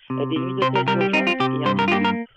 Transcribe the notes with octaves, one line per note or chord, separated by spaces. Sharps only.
C3
C3
C3 C5
A#4
G3 A#4
G4
C4 D#4
F4
C3 G4
G2 C5
A#4
F4
A#3 G4
A#4